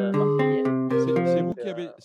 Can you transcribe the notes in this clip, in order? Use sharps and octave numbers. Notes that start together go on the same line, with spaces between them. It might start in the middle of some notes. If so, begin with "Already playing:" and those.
Already playing: G3
D3 G#4
C4
C3
C3 A#4
A#4
F3
C5